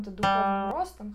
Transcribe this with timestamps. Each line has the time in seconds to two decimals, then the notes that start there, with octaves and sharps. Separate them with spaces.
0.23 G3